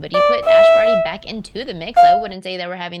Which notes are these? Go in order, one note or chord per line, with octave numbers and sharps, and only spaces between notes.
D5
E5
F5